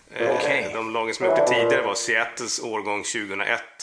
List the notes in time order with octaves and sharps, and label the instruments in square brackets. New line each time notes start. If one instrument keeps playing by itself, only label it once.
[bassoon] A#2
C#3
B2
D3
F#3
E3
D3
B2
A#2